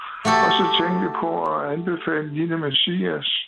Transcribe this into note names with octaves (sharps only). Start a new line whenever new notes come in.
A3 F#4 G4 A4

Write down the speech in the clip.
Og så tænkte jeg på at anbefale Lille Messias.